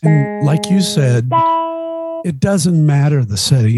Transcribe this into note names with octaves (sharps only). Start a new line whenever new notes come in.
G#3
E4